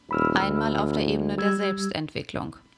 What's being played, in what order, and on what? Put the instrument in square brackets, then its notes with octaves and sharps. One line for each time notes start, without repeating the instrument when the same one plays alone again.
[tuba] D#1 [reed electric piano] B5 E6 F6
[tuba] D2
[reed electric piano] G3 E6 G#6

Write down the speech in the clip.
Einmal auf der Ebene der Selbstentwicklung,